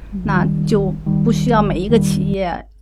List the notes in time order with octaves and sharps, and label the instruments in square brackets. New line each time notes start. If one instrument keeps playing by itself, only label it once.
[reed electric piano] D#2 D#3 G3
D#2 D#3 G3
F2 D#3 G3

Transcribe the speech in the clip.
那就不需要每一个企业。